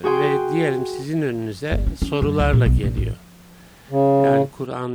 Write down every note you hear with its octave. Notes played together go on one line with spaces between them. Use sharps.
F#4 G#4 G5 C6
G1
C#4
C#4
F#2
C#2
A#2
B1
A#1
A1
C#3